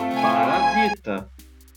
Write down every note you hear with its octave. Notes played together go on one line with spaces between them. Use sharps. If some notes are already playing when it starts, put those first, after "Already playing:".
Already playing: A3 C4 F4
G#5
G#5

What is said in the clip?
Parasita.